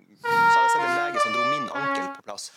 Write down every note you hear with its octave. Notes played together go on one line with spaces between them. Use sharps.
A#4
F4
D5
C#4